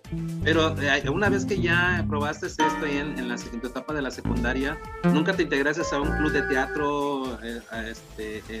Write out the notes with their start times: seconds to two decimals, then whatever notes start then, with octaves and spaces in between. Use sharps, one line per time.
0.12 E3
0.41 G1 G2 G3
1.04 B1 C#3
1.25 F#2 A2 F3 C4
1.56 E1 C2 A#2 E3
1.86 C#2 G#2
2.60 F#3 D4 D#4 A#4 D5 D#5 A#5
4.25 A1 A4
5.04 F3
5.77 C#5 D#5 C6
6.02 A#1 G4 F#6 G#6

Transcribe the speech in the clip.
Pero eh, una vez que ya probaste esto en, en la segunda etapa de la secundaria, ¿nunca te integraste a un club de teatro eh, este,